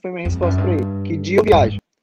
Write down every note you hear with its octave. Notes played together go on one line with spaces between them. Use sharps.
F2
F#2
G2
G2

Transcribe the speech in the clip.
foi minha resposta para ele. Que dia eu viajo?